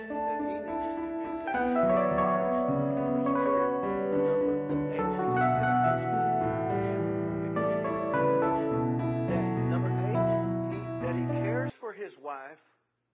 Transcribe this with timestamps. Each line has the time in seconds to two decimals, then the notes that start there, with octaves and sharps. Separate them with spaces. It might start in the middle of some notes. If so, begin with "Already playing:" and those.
Already playing: A3 A5
0.10 D4
0.39 D4
0.68 E4
0.97 E4
1.25 E4
1.47 G5
1.54 B3 F#5
1.76 E5
1.83 F#3
1.89 C#5
1.97 D5
2.11 F#3
2.18 C#5
2.40 B3
2.68 C#3
2.97 B3
3.26 C#4 C#5
3.35 B4
3.46 C#5
3.55 F#4
3.83 G3
4.12 D3
4.41 D3
4.69 D3
4.99 F#3 A4
5.19 F#4
5.27 B2
5.37 F#5
5.41 E5
5.55 B2
5.63 F#5
5.84 E3 E5
6.13 A3
6.41 A2
6.70 G3
6.98 E3
7.28 G3
7.56 A3 D5
7.84 E4 C#5
8.13 C#3 B4
8.42 E4 A4
8.71 B2
8.99 E4
9.28 F#3
9.57 B2
9.85 F#4
10.14 F#3 E4
10.43 F#3
10.72 E4
11.01 B2
11.29 D4